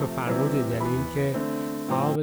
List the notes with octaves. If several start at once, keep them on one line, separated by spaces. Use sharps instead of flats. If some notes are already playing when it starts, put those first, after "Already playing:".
Already playing: C3 F3 A3 C4 A5
C3 E3 G3 C4
E3 B3 B5
D3 A3 C4
A2 F3 C4 G5